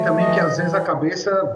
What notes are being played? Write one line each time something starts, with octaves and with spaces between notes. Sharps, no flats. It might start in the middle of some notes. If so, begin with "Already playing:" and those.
Already playing: A3
E3 D#5
E3